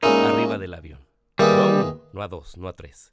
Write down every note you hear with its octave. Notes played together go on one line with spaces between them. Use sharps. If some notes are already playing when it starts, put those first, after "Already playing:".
A#2 G#3 C#4 D#4 E4 A#4
D#3 G3 A#3 E4 G#4 B4